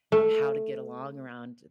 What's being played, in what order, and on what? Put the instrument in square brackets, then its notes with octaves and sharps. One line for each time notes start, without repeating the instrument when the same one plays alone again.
[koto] A3